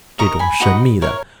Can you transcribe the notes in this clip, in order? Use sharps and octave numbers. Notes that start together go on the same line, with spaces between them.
D#4 A#4 D#5 A#5 C#6
G#5 B5
D#4 F#4 B4 D#5
E4 A#4 C#5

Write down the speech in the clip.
这种神秘的、